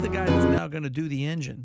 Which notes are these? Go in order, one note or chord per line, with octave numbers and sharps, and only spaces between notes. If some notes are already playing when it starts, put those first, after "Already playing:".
Already playing: E2 F#3
F2 C#3 F3 B4